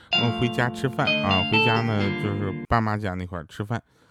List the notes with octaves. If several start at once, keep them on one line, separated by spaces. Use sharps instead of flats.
G2 F3 A3 F5
D#2 D3 A3 D#5
F5
A4
G4
D#2 D3 G3 A#3 F4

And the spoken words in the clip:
嗯，回家吃饭啊，回家呢就是爸妈家那块吃饭，